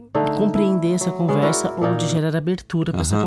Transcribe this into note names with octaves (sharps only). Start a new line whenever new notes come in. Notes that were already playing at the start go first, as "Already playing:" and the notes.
D3 A3 D#4
E4
F#3
G#3 B3 C#4
E4 F#4 A#4 D5
A#2 A#3 D#4 D5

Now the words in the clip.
compreender essa conversa ou de gerar abertura para essa Aham.